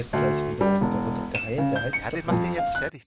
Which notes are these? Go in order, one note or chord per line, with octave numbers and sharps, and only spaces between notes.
D2
G3
E1
E7
C#3
G6
C#7
F2
F5
F#6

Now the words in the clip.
jetzt gleich wieder. Der wird doch geheilt. Der heilt sich Ja, den macht ihr jetzt fertig.